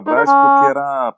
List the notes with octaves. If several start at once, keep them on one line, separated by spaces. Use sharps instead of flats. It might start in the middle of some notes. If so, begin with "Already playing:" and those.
D#4
A#4
C#4